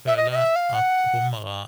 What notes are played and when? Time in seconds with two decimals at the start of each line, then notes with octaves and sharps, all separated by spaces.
0.07 E5
0.17 D#5
0.31 D#5
0.35 E5
0.56 F5
0.74 F#5